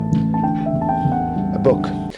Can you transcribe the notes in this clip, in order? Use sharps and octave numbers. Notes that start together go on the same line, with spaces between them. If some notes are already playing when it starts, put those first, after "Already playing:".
Already playing: A1 A2 E3 A5
A1
A5
D3 G5
E5
E2
A5
G5
E2
F#5
G3
D3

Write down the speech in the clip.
A book.